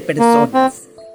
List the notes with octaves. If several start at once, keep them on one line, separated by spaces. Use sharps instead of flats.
A#3
C4